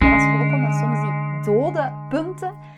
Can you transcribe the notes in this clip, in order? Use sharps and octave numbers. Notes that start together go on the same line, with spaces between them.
D3 G#3 C#4